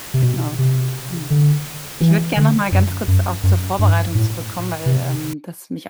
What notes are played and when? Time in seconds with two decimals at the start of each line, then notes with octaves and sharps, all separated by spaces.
0.14 C3
0.22 B2
0.59 C3
1.30 D3
2.01 E3
2.37 D3
2.72 F#2
3.08 F#2
3.43 F#2
3.79 G2
4.15 A2
4.86 C3